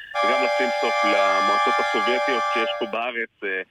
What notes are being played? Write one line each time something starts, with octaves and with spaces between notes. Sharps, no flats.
D5 F5 G5 G#5 D6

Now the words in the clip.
וגם לשים סוף למועצות הסובייטיות שיש פה בארץ